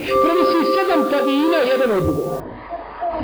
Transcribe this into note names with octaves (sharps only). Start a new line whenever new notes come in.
G4 C5 D6